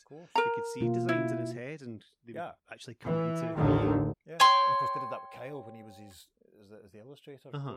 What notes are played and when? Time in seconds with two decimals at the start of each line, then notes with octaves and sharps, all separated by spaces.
0.35 A#4 A#5
0.81 B2 A#3 F4
1.09 E4
3.05 E3
3.55 A1 D#2 D3 D#3
4.40 C#5 G5 C6